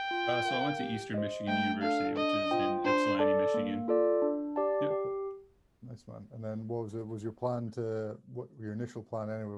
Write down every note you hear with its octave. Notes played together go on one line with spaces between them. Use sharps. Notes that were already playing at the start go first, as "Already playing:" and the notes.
Already playing: G5
F4
A#4 F5
G4
C5 D#5
A3 G5
D4 A4 F5
D4 D#5
F4 C5 G5
D4 C5
A4 D5 A5
A#3
F4 A4 D5
D4
G4 D5 A5
G4